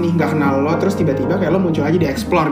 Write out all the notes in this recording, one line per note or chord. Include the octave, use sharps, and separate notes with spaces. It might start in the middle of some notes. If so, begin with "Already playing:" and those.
Already playing: G2
D#3 A#3
G2 G4 A#4
D#3 A#3 G#4 C5
G#1 C5
A#4
G#4 C5
G#2 G3 A#3
G#1
G#2 G3 A#3
D#2
D#3 G3 C4